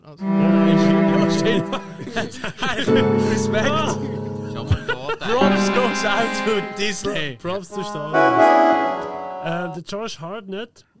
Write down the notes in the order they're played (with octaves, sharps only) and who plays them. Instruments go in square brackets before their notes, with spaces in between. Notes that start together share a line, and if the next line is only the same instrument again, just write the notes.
[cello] E3 G3
[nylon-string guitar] D#2 G#2 C#3 F#4 A4
[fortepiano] G3 [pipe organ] G#3 C4
[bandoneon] G#3
C#4 E4 F#4 B4
B3 C#4 D4 E4 G#4 E5
F#3